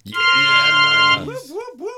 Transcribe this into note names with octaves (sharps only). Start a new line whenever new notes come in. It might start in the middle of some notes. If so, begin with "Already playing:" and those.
C6 F6